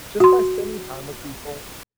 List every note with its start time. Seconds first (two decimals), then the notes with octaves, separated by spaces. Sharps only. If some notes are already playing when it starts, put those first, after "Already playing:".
0.20 F#4 C6